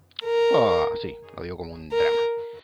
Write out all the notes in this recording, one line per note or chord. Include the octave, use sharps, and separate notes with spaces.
A#4
A#4